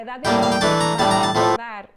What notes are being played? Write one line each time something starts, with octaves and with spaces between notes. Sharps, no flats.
A2 G3 A#3 G5
F5
G5
E3 A3 D4 A5
A#5
A2 G3 D4 A5
A#5
A5
A2 F3 A3